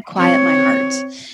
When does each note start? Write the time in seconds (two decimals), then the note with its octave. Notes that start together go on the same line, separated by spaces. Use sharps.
0.17 C4 C#5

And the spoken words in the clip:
quiet my heart